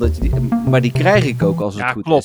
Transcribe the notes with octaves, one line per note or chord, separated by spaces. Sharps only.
D#2
A1
C3
A#3
C3
C3
B2
E3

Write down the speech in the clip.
dat je die, maar die krijg ik ook als het ja goed klopt.